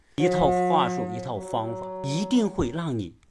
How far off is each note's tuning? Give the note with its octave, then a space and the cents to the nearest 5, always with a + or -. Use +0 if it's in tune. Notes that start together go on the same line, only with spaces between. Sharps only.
F#3 -45
F#3 +15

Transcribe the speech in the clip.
一套话术，一套方法，一定会让你